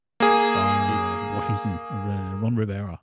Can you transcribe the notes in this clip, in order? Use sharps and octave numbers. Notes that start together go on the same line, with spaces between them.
A#3 G#4